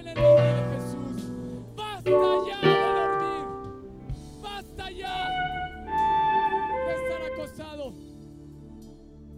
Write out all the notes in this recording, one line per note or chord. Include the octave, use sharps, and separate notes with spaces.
B2 D4 E4
B2 E3 F#3
D4 F#4 A4
G4 A#4 D5
F#5
G4 A5
C5